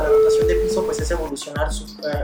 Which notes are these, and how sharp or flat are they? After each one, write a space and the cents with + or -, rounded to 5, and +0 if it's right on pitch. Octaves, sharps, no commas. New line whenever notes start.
A4 -10